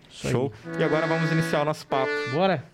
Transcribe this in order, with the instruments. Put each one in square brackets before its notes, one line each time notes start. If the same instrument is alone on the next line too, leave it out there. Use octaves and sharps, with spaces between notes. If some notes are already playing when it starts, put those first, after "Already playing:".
[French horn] E3 [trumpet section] B3 C#4
[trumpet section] D4 [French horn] A4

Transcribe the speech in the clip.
Isso Show? Aí. E agora vamos iniciar o nosso papo. Bora!